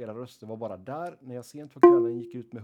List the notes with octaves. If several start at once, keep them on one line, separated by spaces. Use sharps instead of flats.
F4